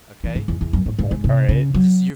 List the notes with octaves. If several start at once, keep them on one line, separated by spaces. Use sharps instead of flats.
E3
G#2
E2
E2
F#2
A2
G#2
G#2
C3
C#3
F#3